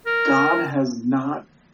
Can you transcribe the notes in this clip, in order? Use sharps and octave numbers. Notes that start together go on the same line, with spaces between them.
A#4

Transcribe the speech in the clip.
God has not